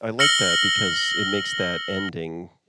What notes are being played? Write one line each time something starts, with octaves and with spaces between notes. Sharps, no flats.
E6 F6 A#6 C#7 F#7 G7